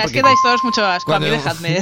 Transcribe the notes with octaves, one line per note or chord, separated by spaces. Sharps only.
C6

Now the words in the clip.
Ya, es que dais todos mucho asco, cuando, a mí dejadme.